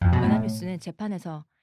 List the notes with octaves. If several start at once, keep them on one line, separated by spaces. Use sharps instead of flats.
F2
B2
A2